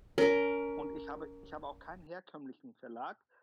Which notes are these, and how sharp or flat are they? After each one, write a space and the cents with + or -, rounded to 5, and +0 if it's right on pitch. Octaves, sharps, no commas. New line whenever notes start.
C#4 +30 A#4 +0